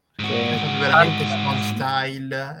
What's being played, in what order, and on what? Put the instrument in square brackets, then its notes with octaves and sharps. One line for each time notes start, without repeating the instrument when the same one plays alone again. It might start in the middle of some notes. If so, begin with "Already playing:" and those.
[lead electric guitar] G#2 F#4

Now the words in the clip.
Perché è stato veramente strong style.